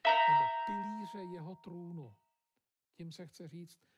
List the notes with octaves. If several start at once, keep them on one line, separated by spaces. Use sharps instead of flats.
E5 A#5 G6